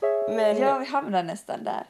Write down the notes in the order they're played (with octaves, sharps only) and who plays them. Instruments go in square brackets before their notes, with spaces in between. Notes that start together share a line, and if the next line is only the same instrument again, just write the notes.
[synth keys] G#4 C#5 E5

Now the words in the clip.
Men ja, vi hamnar nästan där.